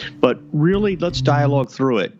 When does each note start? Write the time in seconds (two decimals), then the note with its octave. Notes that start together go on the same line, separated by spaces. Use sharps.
0.02 D3
0.73 C3
0.78 D3
1.10 B2
1.16 C3